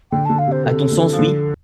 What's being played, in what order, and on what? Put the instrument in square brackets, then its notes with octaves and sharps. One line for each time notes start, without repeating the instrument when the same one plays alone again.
[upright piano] D3 [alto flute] G5
[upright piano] D3 [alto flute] A5
[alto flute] F5
[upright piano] C3 [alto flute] C5
[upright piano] C3 [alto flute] A4
[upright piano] D3
F3
D3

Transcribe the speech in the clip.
À ton sens, oui